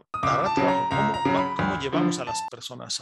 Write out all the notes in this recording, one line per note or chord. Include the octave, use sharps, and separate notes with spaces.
D#6
C#2 D6
A5
C#3 F#3
A#5
C#2 A#5
A#5
C#3 F#3
B5
D2
D3 F3
A5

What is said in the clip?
habrá trabajo. ¿Cómo, ¿Cómo llevamos a las personas